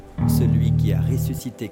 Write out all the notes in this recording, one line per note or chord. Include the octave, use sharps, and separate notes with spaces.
D#2 A#2